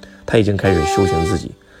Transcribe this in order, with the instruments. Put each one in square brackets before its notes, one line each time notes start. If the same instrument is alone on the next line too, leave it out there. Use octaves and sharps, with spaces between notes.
[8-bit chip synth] G4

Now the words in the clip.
他已经开始修行自己，